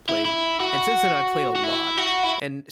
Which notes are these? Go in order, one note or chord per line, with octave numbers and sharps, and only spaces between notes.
E4
E4
F#4
F#4
E4
F#4
E4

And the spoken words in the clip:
played, and since then I've played a lot. And